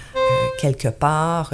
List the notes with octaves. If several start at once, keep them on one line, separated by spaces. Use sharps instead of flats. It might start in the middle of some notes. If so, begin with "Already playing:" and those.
C5